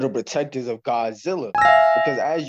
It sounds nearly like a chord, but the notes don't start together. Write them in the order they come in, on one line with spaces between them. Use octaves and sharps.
G#5 E6 A#6 F5 E5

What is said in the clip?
the protectors of Godzilla. Because as